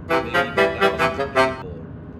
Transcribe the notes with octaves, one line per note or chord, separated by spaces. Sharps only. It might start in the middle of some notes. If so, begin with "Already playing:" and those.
C3 E3
C#3 F3
E3 G3
E3 G3
C3 E3
C#3
C3